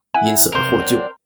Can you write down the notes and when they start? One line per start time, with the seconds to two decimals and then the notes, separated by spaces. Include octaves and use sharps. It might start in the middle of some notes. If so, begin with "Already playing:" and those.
0.14 E4 E5 F#5 G#5
0.52 C3 B3 A#4 C5
0.79 F#3 C4 D4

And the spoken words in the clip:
因此而获救。